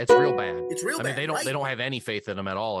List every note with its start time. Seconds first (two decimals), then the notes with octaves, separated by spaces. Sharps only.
0.09 F#4 B4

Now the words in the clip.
It's real bad. It's real I bad. Mean, they don't right? they don't have any faith in him at all.